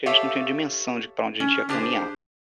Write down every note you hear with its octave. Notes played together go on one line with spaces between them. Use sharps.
G4 A4 C#5 E5 F5
C#4
D4 G4 G#4 C5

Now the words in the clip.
que a gente não tinha dimensão de para onde a gente ia caminhar.